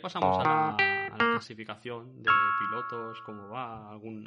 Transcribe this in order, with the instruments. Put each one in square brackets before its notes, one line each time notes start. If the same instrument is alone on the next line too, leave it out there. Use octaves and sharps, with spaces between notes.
[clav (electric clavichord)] F#2
D#3
G4
A#3
[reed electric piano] C#6 E6 F6 G#6